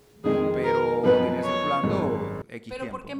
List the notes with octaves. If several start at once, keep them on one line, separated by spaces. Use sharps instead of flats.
F2 D#3 G#3 G#4
A#4
F#2 F3 B3 D#4 B4
C#5
G#1 F#2 D#3 G#3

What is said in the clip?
pero tiene circulando X Pero tiempo, ¿por qué ¿no?